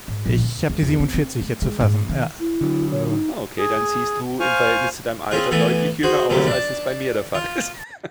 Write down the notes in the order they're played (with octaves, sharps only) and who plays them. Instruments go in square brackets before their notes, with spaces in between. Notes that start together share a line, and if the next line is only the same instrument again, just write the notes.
[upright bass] G#2
A#1
D3
C#2
E2
C4
C4
A3
G#3
G#2
D#3
[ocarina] E4
[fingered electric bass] D3 F#3
[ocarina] C#5
D#4
[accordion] G#4
C5 F5 G#5 C#6 F6
[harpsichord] C4 C#4 F4 G#4
E3 A3 B3 A4 G#5
F#4 G#4 C5
A#1 F#2 C3 A3 A#3
D4 A5
F4